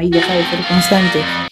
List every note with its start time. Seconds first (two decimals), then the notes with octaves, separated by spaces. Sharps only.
0.13 F#4 A4
0.28 A3 C4
0.62 B3 F5
0.93 A#4 D5
1.18 F2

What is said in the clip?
Y deja de ser constante